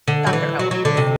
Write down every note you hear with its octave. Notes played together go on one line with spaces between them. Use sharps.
D3
F#3
E3
F#3
F#3
D3
C3